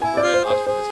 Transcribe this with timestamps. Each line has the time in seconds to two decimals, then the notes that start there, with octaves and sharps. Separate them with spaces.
0.02 E4 G#5
0.17 D5
0.23 F4
0.34 C5
0.45 G#4
0.50 C5
0.67 G#4 C5